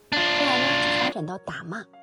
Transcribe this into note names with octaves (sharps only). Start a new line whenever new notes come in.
D4 F4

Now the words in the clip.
后来呢，就发展到打骂，